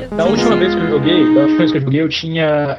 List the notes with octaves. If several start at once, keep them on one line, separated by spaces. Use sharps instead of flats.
G#3
A#3
G#3 B3 F4
D#4